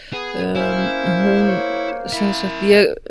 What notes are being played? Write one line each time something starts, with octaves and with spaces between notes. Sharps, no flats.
B3 G#4
A#3 C#4 E4 C5
C#5
E4 A#4 E5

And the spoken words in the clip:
Um, hún sem sagt ég